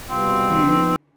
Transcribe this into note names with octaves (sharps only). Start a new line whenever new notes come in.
C2 B2 G3 B3 C4 F4
F3 B3 D#4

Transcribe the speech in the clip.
que